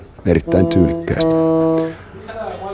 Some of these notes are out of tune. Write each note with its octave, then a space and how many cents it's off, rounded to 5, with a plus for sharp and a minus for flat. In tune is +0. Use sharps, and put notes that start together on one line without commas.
E3 +25
E3 -30